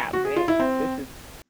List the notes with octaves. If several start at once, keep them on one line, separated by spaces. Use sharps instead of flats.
F#4
G#4
F4
E4
C4